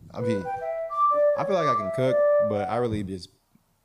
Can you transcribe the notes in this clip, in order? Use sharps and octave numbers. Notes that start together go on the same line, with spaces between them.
B4
G5
E5
D6
D5
C#5
D6
E5
D5
F#5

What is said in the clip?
I mean, I feel like I can cook, but I really just